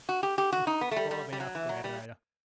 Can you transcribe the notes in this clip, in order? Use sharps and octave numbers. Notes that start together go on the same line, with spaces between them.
F#4
G4
G4
F#4
D#4
B3
A3
G3
G3
G3
F#3
E3
F#3
G3